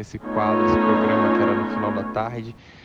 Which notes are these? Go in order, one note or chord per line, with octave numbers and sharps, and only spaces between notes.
A3 B3 C#4 D#4 F4 C#5